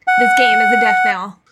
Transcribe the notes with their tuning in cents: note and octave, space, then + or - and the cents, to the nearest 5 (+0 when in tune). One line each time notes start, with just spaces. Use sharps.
F#5 +0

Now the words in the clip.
this game is a death knell.